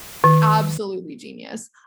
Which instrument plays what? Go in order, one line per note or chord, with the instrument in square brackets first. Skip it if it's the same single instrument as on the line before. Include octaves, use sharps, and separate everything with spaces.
[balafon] D#3